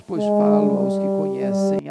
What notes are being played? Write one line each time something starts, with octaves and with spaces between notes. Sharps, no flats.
G#3
G3
G3